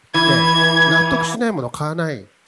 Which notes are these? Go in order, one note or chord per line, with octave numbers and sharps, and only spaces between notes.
E3 G#6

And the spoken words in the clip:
ね、納得しないもの買わない